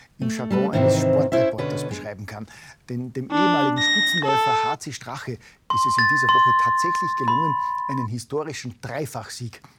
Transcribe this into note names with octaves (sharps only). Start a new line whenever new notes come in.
A3
G3 A4 B4
G#2 C3 D#3 E3 C4
C#4 E4 C5 E5
B2 D3 C#4 B4
G#3
D4
A#6
A4
C6
A6
C6
B5